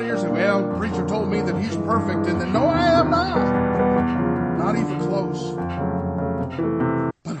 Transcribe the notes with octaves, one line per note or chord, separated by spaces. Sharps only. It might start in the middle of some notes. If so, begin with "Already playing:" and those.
Already playing: A#2
G3 A#3 D4
A#2
G3 A#3 D4
F2
D3 F#3 A#3
F2
D3 F#3 A#3
G2
E3 G#3
G2
E3 G#3
E2
C3 D#3
E2
C3 D#3
E2
B2 G3 B3
E2
B2 G3 B3
E2
C#3 F3
E2
C#3 F3
D3
F3 A#3
D3
F3 A#3
F2
C#3 F#3 A3
F2
C#3 F#3 A3
C3
E3 A3
C3